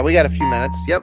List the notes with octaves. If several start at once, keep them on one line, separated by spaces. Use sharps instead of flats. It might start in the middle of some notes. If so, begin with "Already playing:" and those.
Already playing: D#2
F3
A#5